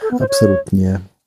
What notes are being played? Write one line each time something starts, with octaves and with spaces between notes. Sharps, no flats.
A4
B3
C5
C#5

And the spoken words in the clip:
absolutnie